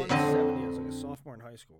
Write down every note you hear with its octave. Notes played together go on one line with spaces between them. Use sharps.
F2 D3 C4 D#5 A5